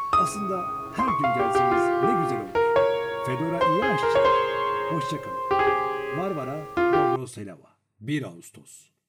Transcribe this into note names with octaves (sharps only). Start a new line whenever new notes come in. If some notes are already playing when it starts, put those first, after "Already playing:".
Already playing: C#6
D#6
C6
C#6
F5
G4
G4
F4
G4
A#4
C#5
C5
G#4
A#4
C#5
C5
G4
G#4
G4
F4
G4